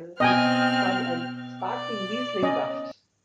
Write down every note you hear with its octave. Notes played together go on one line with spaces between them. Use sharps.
B2 C4 D#5 G5 G#5 F6
D5
C#4 D#5